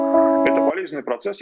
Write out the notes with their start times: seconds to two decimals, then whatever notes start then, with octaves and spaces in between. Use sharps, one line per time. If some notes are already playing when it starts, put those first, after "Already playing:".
Already playing: C#4 E4
0.14 E4